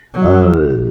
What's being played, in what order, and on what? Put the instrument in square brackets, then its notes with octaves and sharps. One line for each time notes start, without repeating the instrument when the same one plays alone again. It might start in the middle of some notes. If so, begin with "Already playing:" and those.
[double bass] F#3